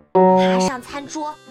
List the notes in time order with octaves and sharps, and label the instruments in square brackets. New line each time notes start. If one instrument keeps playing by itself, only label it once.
[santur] F#3